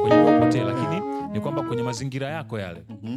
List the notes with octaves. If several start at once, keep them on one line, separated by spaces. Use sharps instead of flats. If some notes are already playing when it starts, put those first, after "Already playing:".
Already playing: G#4
A#3 D#4
D#4
B2
D#4
E4
G#4
C#4
G#3
E4
A#4